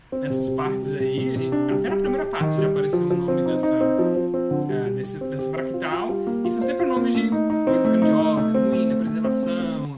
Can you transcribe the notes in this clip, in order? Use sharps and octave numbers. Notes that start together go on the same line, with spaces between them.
C4
C3
C3
G3
G3
C3
C3
C3
D4
G3
G3
G4
G4
D#3
G3
G4
F3
F3
C4
D#4
D#4
C4
F3
F3
C4
D3
G3
G3
G4
C4
G4
C4
F4
F4
G3
A#3
F4
C5
F4
A#3
A3
D#4
D#4
C4
A3
D#4
A3
A3
C4
A3
A3
A3
C4
A3
C4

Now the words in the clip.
nessas partes aí. Gente, até na primeira parte já apareceu o nome dessa, é, desse, dessa fractal. E são sempre nomes de coisas grandiosas, né? ruína, preservação,